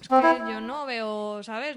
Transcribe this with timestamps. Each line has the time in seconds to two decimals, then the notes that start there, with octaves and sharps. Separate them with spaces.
0.11 C4
0.23 E4